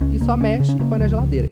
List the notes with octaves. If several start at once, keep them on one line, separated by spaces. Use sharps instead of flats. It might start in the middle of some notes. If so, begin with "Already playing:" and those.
C#2 C#4
C#2 A#3
C#3 C#4
C#3
C#4
C#3 A#3
C#2 F3
C#2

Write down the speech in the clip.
E só mexe e põe na geladeira.